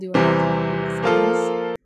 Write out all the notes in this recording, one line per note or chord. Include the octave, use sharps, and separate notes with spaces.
E2 C3 E3 G3 C4
F3 A#3 F4 A4